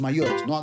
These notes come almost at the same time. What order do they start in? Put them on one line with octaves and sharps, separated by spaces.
F4 B4 G4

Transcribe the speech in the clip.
mayores. No,